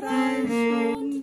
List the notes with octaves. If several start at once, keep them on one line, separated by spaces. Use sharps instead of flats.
C4
A#3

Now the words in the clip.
Reich und